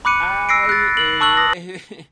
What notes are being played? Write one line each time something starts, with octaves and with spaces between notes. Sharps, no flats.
B5 D6 F#6 C#7 D#7
E6 A#6 C7 D7
F#6 A6
F#7
A5 C#6 E6 F#6 F#7
D#6 A#6